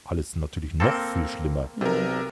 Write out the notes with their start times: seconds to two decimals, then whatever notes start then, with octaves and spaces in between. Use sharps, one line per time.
0.80 A#3 C4 A4
1.81 B1 C3 A#4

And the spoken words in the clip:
alles natürlich noch viel schlimmer. Mhm.